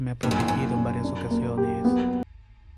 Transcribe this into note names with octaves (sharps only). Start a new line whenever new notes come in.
G2 A#2
F#2
E2
F#2 A#2
D4
D4
A#3
G4
B3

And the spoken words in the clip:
me ha protegido en varias ocasiones.